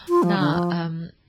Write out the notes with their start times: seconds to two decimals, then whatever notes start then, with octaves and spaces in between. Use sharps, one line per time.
0.09 F4
0.23 F3
0.39 D3
0.53 F3